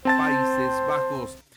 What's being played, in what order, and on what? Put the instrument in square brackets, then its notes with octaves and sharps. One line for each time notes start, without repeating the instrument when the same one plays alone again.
[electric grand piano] C4 A5 A6 [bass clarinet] C5